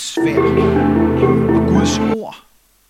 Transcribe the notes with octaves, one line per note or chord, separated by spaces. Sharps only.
E2 C3 A3 E4
G4
G4
D4
E4
G4
E4
D3 A3 C4 D4 A4